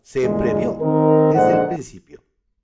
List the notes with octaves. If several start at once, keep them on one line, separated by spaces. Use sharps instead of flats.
G1 E2 A#2 G#3
D#3 C4 D#4 A#4
A#1 G#2 D3 C5 D#5 F#5